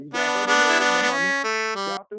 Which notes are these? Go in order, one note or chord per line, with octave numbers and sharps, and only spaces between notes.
B3 D4
B3 D4
E4
B3 D4
B3
C#4
A3
G3